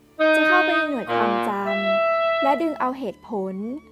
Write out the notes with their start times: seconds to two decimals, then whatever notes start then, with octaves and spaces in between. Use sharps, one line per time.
0.19 D#4
1.08 A#2
1.66 E5